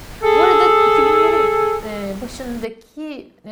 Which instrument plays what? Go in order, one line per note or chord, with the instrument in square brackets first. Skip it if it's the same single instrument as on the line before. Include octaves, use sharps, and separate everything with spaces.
[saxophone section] G#4 A4